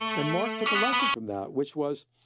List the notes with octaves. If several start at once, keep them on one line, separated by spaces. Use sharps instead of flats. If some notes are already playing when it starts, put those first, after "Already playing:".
Already playing: A3
C#4
B3
B3
C#4